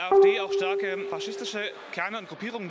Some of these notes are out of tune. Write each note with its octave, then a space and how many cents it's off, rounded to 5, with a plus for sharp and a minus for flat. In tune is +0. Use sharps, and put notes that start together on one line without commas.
G4 +20